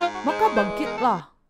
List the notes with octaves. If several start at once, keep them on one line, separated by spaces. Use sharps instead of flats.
G#2 F4
F#4
G#3 C5
C#5
E2 C5
E2 A#4
A4